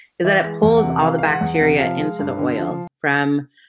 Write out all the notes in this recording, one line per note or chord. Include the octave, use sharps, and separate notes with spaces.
E3 E5
G#3
E2
F#5
C3
E3 F5
G#3 F5
F#5
E2
F#5
C3
F3 F5
G#3
G2
D3
F3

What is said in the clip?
is that it pulls all the bacteria into the oil from